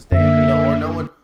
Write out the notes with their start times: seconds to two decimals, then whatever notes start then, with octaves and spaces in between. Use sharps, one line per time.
0.12 F#2 D3 A#3 E5